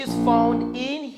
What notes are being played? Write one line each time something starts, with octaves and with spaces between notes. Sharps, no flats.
A#1